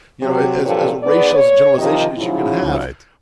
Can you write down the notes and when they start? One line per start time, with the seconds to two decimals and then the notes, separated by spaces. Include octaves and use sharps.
0.21 C3 F#3 C4
0.65 G2 A#2 F3 F#3 A4 C#5
1.03 G#2 B3 D5
1.35 C#5
1.77 C3 D#3 F3 G3 D#5
2.17 G#2 C#3 F3 F#3 C#4 E4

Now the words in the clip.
you know as as a racial as a generalization as you can have. Right.